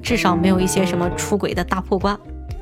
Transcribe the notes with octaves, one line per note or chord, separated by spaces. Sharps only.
E3
G2
G#3
D3
F3
D3
D#3